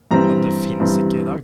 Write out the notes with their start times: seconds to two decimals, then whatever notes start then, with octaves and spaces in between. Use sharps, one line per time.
0.11 G2 E3 G3 C4 A#5
0.80 G2 E3 G3 C4